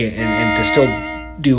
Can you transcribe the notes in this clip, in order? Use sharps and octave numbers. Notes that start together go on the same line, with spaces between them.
D#4 F5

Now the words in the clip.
and, and to still do